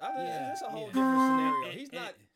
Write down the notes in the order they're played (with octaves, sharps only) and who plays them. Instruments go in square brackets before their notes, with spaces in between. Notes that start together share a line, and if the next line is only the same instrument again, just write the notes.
[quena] G5
[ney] C4
[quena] C6